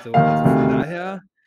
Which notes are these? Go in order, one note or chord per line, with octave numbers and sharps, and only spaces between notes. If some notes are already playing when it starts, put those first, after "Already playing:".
D#2 D#3 F5
D2 C3 D#3